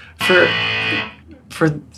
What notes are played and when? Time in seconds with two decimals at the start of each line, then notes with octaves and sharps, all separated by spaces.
0.21 A3 B4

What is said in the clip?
for for